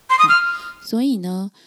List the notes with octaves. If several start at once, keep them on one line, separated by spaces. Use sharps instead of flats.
C6
D#6
F6